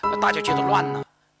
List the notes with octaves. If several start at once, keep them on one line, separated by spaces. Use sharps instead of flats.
G#3 B5 E6
C#3 F#5 B5